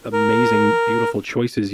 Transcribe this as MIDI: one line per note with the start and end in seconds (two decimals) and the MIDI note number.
0.13 1.09 70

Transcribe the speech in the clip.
amazing, beautiful choices